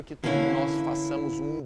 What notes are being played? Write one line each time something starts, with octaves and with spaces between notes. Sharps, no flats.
D3 E3 A#3 C#4 E4